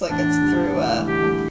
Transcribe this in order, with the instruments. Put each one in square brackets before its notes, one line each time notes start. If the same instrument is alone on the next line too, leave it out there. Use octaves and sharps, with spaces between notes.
[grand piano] E2 A2 [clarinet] D4
[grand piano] D3 G3
E3 A3
E3 A3
[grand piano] D3 G3 [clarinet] G4
[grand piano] E3 A3